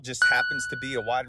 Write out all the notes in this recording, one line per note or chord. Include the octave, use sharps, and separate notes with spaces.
F#6